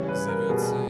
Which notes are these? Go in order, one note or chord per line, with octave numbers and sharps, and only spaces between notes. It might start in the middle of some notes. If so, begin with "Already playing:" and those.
Already playing: C#3 E3 G3 C#5
B4
A#4
B2 G3 G#4